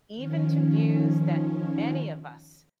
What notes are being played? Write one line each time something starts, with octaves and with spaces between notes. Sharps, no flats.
D#3 F3 C#4